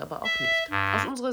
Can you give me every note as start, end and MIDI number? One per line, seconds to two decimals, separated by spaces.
0.24 0.64 76
0.70 1.02 43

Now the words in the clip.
aber auch nicht. Aus unserer